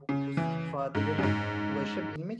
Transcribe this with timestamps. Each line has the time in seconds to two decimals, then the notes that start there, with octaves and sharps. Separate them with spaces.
0.09 C#3
0.37 E3
0.95 G#2
1.18 F#2
1.23 G#2